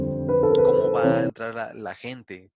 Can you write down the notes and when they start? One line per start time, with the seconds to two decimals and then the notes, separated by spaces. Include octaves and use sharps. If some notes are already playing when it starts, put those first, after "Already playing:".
Already playing: F2 D3 G3 C5
0.29 B4
0.43 A4
0.50 A#4
0.58 B4
0.66 C5
1.02 C3 E3 C#5